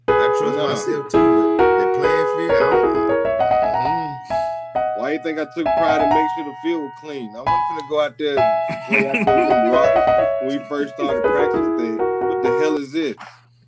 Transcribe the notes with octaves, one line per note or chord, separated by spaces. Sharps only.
G#4 B4
E4 G#4
F#4 A#4
G#4 B4
A#4 C#5
G#4 B4
F#4 A#4
E4 G#4
E4 G#4
A#4 C#5
C#5 E5
D#5 F#5
D#5 F#5
E5 G#5
F#5 A#5
F#5 A#5
E5 G#5
D#5 F#5
E5 G#5
E5 G#5
D#5 F#5
E5 G#5
F#5 A#5
G#5 B5
E5 G#5
D#5 F#5
D#5 F#5
B4 D#5
C#5 E5
D#5 F#5
D#5 F#5
C#5 E5
A#4 C#5
G#4 B4
F#4 A#4
E4 G#4
F#4 A#4
F#4 A#4
F#4 A#4